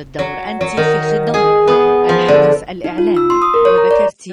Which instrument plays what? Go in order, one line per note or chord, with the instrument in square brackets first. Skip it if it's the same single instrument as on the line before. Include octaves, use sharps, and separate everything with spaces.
[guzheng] F#3
F#3
D#3
G#4
B3
F3
D3
[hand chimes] D#4
F4
E6
C6
D#6
A#4
C#5
A#5
D5